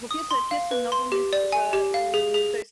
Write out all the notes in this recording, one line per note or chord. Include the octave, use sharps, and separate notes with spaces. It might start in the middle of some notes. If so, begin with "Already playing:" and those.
D#6
C6
F5
B4
C6
G4
D5
G#5
G4
F5
G#4
G#4